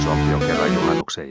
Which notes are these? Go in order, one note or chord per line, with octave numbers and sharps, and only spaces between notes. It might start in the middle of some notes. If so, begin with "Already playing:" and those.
Already playing: D2 D3
B3
A3
F#3
E3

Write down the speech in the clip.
sompio kerran juhannuksen